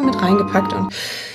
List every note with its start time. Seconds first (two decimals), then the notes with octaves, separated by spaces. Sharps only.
0.03 G2 F#3 A3 C6
0.29 D#6
0.55 A#5